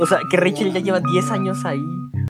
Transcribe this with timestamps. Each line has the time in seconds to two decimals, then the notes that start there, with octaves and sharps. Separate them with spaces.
0.02 D#6 E6
0.39 G#4
0.58 D#4
0.79 G#3 E4
1.02 C#3 B3 D#6
2.14 G2 C3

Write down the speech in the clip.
O sea, que Rachel ya lleva 10 años ahí.